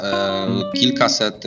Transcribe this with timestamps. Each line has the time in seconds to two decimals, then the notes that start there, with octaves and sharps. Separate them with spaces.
0.13 F4
0.29 F4
0.47 A#2
0.61 D5
0.74 C#4